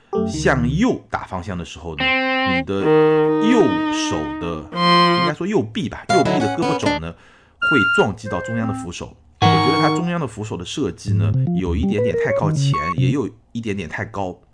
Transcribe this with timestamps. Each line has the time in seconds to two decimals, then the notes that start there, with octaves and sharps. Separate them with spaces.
0.13 F#2 A3 G4
0.33 C#2 D#3
2.00 C4
2.81 D#3
3.29 D#4
4.76 F3 C6
6.09 B2 F5
6.25 D3 F#3 D#4 E4
6.40 C#4 F#5
6.62 B3 C#4
6.82 G#3 D4
7.62 F6
8.26 C5
8.62 C4
9.42 G#2 D#3 E3 A#4 F#5 G#5 C#6
11.08 G#2
11.34 C3
11.47 F3
11.66 D#2
11.83 G3
11.98 B4
12.14 A#4
12.29 C#5
12.43 D#3
12.56 C#3
12.74 C#6
12.98 C3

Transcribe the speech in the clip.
向右打方向的时候呢，你的右手的。应该说右臂吧，右臂的胳膊肘呢会撞击到中央的扶手。我觉得它中央的扶手的设计呢有一点点太靠前，也有一点点太高。